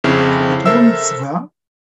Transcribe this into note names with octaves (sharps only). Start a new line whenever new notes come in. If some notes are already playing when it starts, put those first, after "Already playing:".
F2 C#3 C4 C#4 E4
A4 A#4 C5 E5 E6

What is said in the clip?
שבקיום מצווה